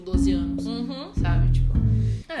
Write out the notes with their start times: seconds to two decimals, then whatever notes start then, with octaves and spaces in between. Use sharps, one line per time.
0.13 F3 C#4
1.17 E1 E3
1.75 A1